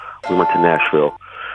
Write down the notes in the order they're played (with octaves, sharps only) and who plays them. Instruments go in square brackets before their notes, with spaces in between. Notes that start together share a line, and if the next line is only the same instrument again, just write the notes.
[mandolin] D4 F4 A4 C5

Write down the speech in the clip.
We went to Nashville,